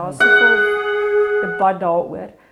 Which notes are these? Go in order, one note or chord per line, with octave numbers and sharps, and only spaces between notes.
G#4 F#5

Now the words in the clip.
daar's soveel debat daaroor.